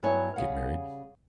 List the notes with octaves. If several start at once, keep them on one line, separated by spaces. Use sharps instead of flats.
G2 F#3 B3 E4 C#5 G#5
C#3 G3 G#4 F5 F#5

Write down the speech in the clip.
get married,